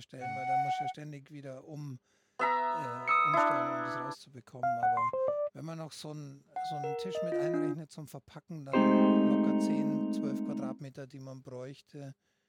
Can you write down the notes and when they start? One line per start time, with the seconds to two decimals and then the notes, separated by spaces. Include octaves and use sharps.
0.19 F#5
2.39 B3 E5 A#5
3.08 D#6 E6 C#7
3.33 D4 E4
4.63 F5
4.83 F#5
4.97 C6
5.13 C5
5.28 D5
6.56 F#5
6.84 A#4
7.15 D#5
7.32 F4
7.54 D4
8.73 G#3 A3 C4 D#4 G4 C5